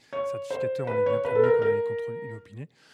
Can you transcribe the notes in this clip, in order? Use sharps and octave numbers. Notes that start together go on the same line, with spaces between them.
C#5
C5
B4
C#5
B4
A4
A#4
A#4